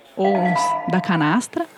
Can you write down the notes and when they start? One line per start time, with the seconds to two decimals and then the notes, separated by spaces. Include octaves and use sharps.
0.24 F5
0.35 A5
0.45 F5
0.56 B5